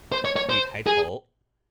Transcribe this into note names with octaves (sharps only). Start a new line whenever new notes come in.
C5
C#5
C#5
C5
G#4